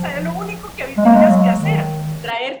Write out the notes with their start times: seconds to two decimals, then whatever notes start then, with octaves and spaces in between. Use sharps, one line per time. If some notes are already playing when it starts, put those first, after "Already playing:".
Already playing: F3
0.97 G#3
1.05 A#3
1.15 G#3
1.27 F#3
1.58 D#3